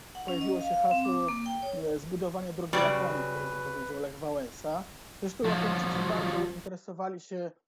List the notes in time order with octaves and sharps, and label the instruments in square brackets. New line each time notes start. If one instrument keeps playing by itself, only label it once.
[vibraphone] F#5
C#4
D#5
F5
F5
C4
D6
A#3
G5
C#5
[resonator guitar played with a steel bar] C#3 F#3 [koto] G3 D5 [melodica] B4
[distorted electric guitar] F3 F#3